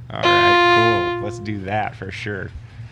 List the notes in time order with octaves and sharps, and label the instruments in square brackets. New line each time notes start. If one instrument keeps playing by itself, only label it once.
[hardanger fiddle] F4